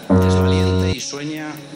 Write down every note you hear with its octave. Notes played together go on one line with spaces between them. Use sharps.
F#2